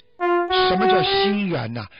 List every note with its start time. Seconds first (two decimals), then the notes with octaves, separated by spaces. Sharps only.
0.20 F4
0.49 F#4
0.77 F#4
1.05 G4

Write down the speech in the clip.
什么叫心源呐？